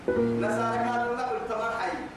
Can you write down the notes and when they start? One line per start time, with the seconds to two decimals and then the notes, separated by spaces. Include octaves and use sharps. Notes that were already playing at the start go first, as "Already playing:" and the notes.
0.08 B4
0.16 A#2 A#3 A#4
0.46 A#2
0.75 A#3